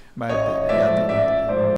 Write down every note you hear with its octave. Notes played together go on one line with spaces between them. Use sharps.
A1 C#5 D#5
G#2 F3 A3 D5 E5
A1 D5 E5
G#2 F3 A3 C5 D5